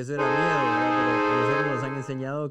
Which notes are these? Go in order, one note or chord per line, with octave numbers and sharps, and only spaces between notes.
D#4 G#4 A4 C5 G#5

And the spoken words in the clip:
eso era miedo, ¿verdad? Pero a nosotros nos han enseñado